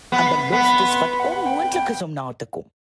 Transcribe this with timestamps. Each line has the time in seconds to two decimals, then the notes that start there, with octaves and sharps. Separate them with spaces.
0.12 B3 B6
0.26 C7
0.39 B6
0.52 B3 B6
0.65 B6
0.79 C6
0.93 B5
1.20 F#5
1.32 F#5
1.46 G5
1.59 G5
1.73 G5